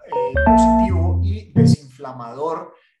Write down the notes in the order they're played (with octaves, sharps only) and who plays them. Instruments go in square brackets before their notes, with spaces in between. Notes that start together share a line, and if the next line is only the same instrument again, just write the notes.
[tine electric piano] B4 A#5
D2 C#5 G6
A#1 A#3 E5 A5
F2
G#2 C3 E3 A#3